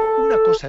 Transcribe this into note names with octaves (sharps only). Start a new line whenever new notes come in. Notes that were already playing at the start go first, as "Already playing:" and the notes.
Already playing: A4